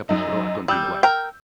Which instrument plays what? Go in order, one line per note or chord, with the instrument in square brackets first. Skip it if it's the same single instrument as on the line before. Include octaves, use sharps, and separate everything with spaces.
[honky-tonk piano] F#2 D#4
[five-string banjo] G3 [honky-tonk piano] E6 G6
[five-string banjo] A#4 G5